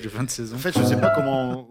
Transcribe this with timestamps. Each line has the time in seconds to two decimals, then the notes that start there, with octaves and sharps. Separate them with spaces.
0.75 G#2 B2
1.03 E5 F6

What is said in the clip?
de fin de saison. En fait, je sais pas comment